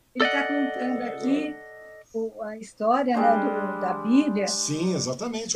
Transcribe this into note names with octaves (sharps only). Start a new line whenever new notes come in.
A4 D5 D#5 F#5
G3 G#3 D4 C5